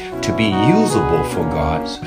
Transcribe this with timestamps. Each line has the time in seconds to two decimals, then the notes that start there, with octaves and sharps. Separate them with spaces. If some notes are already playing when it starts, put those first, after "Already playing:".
0.12 B2 C#4 E4
0.52 D#4 F#4
0.90 G#4 B4
1.30 A#3 C#4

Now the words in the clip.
to be usable for God,